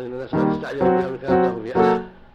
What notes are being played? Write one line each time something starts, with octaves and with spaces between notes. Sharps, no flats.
D#3 G3 A#3
F#3 C4 F#4
F#3 C4 F#4
F#3 A#3 F#4 A4